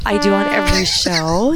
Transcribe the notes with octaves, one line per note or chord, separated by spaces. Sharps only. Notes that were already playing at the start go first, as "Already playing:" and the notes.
D4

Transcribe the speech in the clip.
I do on every show.